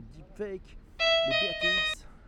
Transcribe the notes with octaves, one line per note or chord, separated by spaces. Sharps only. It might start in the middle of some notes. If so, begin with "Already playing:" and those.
E5
D#5
D#5